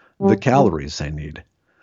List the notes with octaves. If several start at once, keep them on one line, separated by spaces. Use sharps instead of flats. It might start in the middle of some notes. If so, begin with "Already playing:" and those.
G3
G3